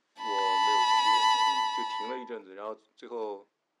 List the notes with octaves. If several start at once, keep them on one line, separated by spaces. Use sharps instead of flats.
A5 B5